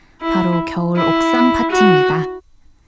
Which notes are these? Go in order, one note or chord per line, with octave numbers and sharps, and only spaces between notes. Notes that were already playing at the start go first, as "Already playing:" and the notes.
E4
E4
F#4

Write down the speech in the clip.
바로 겨울 옥상 파티입니다.